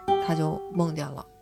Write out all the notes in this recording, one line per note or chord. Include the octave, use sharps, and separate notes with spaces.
G4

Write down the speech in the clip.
他就梦见了